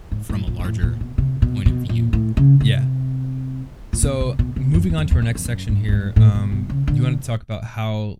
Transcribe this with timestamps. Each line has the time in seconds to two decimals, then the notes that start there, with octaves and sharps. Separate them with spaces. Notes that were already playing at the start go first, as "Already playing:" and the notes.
0.11 G#2
0.29 A2
0.47 A#2
0.59 A#2
0.65 A2
0.83 A#2
1.01 B2
1.18 C3
1.42 B2
1.66 B2
1.89 A#2
2.13 A2
2.37 C#3
2.61 C3
3.93 A#2
4.03 B2
4.21 C3
4.39 B2
4.56 B2
4.74 F#2
4.90 F#2
4.98 F2
5.11 E2
5.22 F2
5.35 F2
5.45 F#2
5.69 G2
5.88 G2
5.93 G#2
6.16 A2
6.35 B2
6.52 B2
6.70 C#3
6.88 D3